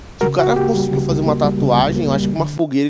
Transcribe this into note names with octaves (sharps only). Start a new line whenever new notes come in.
C#3 F#4 A#4
C#2 F#4
A#3 G4
G3
C#3
C#2
A#3
G3
C#3
C#2
A#3
G3
D3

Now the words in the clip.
Se o cara conseguiu fazer uma tatuagem, eu acho que uma fogueira